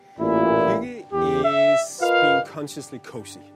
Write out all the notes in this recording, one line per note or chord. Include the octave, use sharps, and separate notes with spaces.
A1 A#2 E4
E2 G4
E5
F4 A#4 B4 D#5 F5